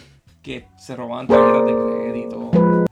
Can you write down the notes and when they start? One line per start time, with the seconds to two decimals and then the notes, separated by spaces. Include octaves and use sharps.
1.29 A#3 G#4 A#4 C5 D5
2.53 F3 G#3 B4